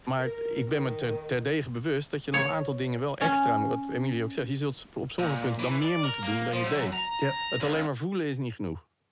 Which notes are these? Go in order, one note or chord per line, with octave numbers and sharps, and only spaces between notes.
A#4
D#3
C#5
C#4
A#2
E3
D5
A#4
A#3
F3
F#2
A#5
C#2